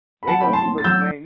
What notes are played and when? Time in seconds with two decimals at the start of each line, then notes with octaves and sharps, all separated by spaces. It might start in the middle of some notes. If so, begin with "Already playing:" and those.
0.23 B5
0.27 F#3 F#5 A5
0.40 G5 B5
0.47 A2
0.53 A5 C6
0.65 A2
0.78 A6
0.84 F#3 E6 G6